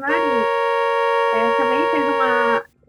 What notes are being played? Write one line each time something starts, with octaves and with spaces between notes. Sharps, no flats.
A#4 C#5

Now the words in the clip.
nariz. É, também fez uma,